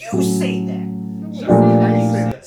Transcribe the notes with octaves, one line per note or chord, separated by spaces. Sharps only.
A2 F#3 A3 C#4
A#2 F3 A3 D4 G4